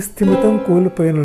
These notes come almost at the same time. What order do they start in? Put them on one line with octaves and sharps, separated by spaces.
C#4 B4 C4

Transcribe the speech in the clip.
స్థిమితం కోల్పోయిన